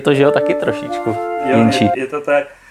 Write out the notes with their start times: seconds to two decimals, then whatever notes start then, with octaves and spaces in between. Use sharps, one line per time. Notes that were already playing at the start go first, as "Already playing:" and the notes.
0.12 A4 D5
0.39 D4
0.63 D4
0.77 D5
0.87 F4 F5
1.13 A4
1.38 D4
1.63 C5